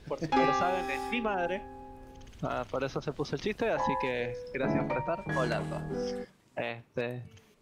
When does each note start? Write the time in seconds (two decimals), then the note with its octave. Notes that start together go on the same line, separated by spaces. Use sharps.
0.32 C4 G4 G#5
3.75 C5 G#5 A5 B5
4.18 B4
4.63 D3 E3 G#3 A3 C#4 E4
4.89 D5 A#5 D7
5.26 D#1 G#6
5.90 G3 B3 B4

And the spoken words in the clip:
por si no lo saben, es mi madre. Ah, por eso se puso el chiste, así que gracias por estar. Hola. Este,